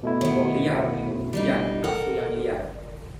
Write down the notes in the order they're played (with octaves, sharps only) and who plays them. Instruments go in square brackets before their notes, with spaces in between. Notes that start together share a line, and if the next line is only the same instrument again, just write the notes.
[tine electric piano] B2 A3 E4
[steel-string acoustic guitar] D#3 B3
G3 D4 D#4
A4 A#4 F#5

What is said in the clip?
apa liar itu liar nafsu yang liar.